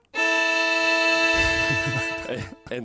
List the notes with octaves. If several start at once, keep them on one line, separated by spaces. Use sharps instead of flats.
E4 A4